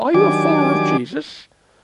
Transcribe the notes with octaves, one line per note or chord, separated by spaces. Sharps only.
D#3 F#3 D4 G4 G#5 D6